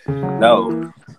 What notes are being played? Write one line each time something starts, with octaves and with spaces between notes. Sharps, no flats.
C#3
F#3
E3
A#3
E3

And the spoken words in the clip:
No.